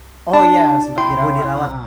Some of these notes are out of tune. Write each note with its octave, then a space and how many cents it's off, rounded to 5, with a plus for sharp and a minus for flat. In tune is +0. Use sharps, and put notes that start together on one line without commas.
D4 +25 D5 -5 A5 +0
E4 -10 G5 -10 C6 -15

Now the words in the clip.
Oh iya, sempat dirawat. gue dirawat Ah.